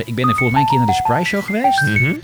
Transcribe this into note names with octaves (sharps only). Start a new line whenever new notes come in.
D#6
C#7
A5
A#5
F#5
A5
B6
C7
G5
G6
C#7